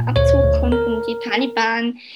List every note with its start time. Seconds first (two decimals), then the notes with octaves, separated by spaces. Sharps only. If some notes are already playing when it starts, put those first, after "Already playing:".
Already playing: A#2
0.16 D2 C#5
0.43 D2
0.72 A#4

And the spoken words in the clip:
Abzug konnten die Taliban